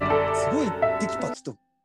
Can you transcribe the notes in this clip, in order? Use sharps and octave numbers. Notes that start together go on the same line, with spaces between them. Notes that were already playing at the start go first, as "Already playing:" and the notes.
Already playing: F#2 D3 G3 D4 D5 E5
A4
E5
B3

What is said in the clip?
すごいテキパキと